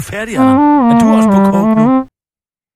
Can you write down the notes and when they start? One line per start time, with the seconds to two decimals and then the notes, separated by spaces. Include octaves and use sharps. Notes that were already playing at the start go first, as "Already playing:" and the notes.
0.35 C4
0.58 D4
0.82 A#3
1.06 A3
1.29 G3
1.53 G3
1.63 A3
1.75 A3
1.88 C4